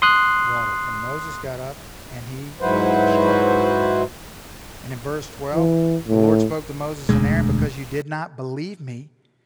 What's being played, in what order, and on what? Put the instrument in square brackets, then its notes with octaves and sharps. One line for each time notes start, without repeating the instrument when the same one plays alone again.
[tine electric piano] C6 D#6 F#6 C7
[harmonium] G#2 F#3 E4 F#4 B4 C5
[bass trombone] E3
A2
[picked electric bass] E1 D2 B2 G#3